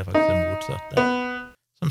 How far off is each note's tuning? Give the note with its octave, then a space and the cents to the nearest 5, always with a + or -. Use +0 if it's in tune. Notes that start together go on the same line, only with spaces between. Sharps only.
D#4 +10
B3 +10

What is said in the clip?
er faktisk det motsatte som